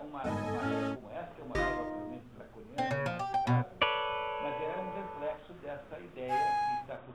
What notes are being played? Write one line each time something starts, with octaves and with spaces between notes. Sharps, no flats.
G1 G#2 A4 D#5 G#5 B5
A2 C#4 F6
G1 D#4 F4 G4 D#5 A#6
C4
C#3
F3
G4
G5
B2
A4 B4 C#5 D5
G#5